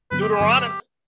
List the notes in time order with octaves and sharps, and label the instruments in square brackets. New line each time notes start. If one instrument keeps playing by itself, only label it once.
[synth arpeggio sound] G2 D3 F#3 B3 [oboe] B4
[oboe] G4
G4
[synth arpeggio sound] G2 D3 F#3 B3